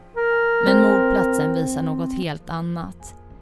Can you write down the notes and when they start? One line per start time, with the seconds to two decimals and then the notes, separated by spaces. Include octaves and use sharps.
0.16 A#4
0.66 C4